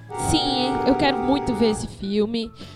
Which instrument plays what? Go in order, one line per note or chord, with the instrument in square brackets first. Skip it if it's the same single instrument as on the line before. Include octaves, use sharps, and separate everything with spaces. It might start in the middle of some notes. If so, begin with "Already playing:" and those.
[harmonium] D2 B2 G4 G#4 A#4 F#5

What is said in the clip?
Sim, eu quero muito ver esse filme.